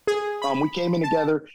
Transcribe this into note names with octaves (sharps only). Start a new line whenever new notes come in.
G#4
B5
A5